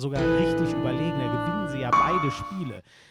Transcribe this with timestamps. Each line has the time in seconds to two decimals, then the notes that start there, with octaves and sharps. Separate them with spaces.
0.15 A#1 E3 A4 B4 D#5
0.59 D4
1.93 D5 F5 C#6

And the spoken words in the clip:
sogar richtig überlegen. Da gewinnen sie ja beide Spiele.